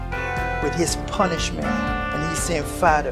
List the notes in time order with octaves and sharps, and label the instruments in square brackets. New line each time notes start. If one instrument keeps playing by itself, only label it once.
[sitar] C3 A3 F#4 [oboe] B4 [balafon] G5
[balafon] G#4
[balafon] F3 F4 A#4 [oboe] D4
[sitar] D3 C#4 [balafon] G#3 A#3 F#5 [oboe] D4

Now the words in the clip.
with his punishment and he's saying, Father,